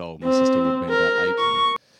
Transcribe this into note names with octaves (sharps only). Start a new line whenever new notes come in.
C4
A#4
C#6